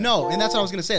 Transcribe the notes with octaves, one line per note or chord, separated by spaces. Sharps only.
F4 A#4 F5 A5